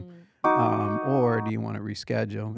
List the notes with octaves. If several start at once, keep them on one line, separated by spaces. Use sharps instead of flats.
D#4 F#4 D6